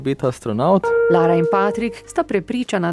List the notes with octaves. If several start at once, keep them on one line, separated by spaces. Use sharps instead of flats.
A#4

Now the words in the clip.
biti astronaut. Lara in Patrik sta prepričana,